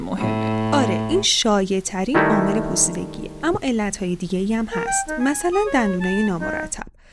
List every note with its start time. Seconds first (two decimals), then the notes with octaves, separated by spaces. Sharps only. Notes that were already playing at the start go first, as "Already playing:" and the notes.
0.18 A2
2.15 D#3 G3 A3 D#4 E4
4.72 A#4
4.87 G5
5.08 D#4
5.20 G#5
5.52 D#6
5.66 C#5
6.01 A5
6.41 D#4